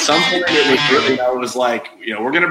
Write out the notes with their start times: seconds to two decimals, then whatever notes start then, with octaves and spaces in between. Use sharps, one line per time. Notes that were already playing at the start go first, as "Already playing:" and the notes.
0.12 C4
0.48 C3
0.54 D3
0.78 D3
0.87 C3
0.97 A#2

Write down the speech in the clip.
some point, it was really, you know, it was like, you know, we're going to